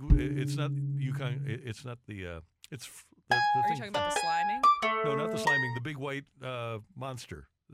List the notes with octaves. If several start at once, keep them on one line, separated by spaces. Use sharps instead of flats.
C#3 D4
G#5
D4
G#5
D6
A3
A#5